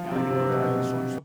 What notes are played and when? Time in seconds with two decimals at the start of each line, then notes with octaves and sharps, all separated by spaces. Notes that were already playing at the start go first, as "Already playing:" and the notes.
Already playing: F3 F4
0.11 C3 C4
0.30 C3 C4
0.49 B2 B3